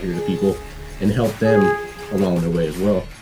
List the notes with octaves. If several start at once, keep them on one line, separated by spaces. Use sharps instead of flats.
G#4
G#4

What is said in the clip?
here to people and help them along their way as well.